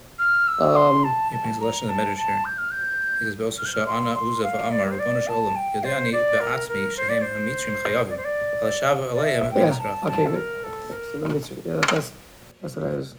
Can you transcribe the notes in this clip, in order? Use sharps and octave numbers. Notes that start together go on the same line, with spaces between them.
F6
E6
C6
A5
A5
A#5
A5
A5
G6
F6
G6
F6
G6
F6
C6
C6
F5
D5
A#4
C5
D5
A5
G5
C5
D5
A#4
A#4
C5
D5
C5
D5
C5
D5
D5
E5
G5
A#5
A5
A5
A4
A#4
A4
A#4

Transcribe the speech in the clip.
Um, He brings a lesson of the Medrash here. He says, "Be'osa sha'ana uza va'amar Rabbanu shalom yodeani be'atzmi shehem hamitzrim chayavim el shava aleihem Yeah. b'nisrach." Okay, good. So the mitzvah. Yeah, that's that's what I was.